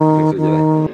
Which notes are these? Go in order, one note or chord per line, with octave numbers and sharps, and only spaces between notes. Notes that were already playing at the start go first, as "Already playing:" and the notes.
Already playing: D#3
D#3